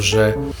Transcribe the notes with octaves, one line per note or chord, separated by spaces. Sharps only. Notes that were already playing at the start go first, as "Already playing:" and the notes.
Already playing: E3 G#3
A4
C#3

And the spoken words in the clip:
że,